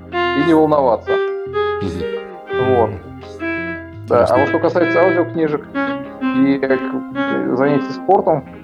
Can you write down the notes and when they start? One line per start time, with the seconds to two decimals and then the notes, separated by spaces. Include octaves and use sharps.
0.13 F4
1.07 G4
1.54 G#4
2.00 A#4
2.47 G4
3.41 E4
4.34 E4
4.81 E4
5.75 C#4
6.21 C4
6.69 C4
7.15 C#4
7.62 C4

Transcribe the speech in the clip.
и не волноваться. Мгм. Вот. Да, Интересно. а вот что касается аудиокнижек и к- э, занятий спортом